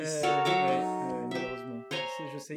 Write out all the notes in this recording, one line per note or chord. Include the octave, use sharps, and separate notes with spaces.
F#4 A4 A#4 C#5
F#3 C#5 E5 D6
D#4
G4 E5
C5 C#5 G#5 A#5